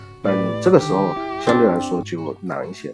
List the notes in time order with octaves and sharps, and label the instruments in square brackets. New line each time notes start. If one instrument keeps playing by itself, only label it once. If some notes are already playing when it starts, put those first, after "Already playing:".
[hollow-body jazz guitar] A2 G4 B4 [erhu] D5
[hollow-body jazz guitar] D3 D#3 [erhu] G4
[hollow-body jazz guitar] E4
[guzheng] C4 D4